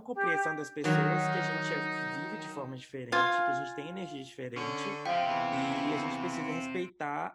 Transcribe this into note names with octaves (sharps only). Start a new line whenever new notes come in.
G4
D#3 F#3 D#4
F4 F5 G#5
D3 C#4
F3 C4 E5 F5 G5
E2